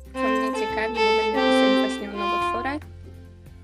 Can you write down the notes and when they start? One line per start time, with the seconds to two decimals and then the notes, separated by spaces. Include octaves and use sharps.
0.15 C4
0.55 A4
0.96 A4
1.35 C4 G4
2.15 F4